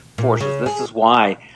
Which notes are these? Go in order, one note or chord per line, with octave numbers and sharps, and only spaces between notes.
A#2
C#3
G#4